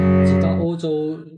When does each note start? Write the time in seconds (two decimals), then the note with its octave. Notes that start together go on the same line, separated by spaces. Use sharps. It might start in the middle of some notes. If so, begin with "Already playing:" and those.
Already playing: F#2 C#3 F#3